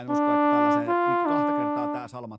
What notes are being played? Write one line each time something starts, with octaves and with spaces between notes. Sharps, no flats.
D4
F4
D4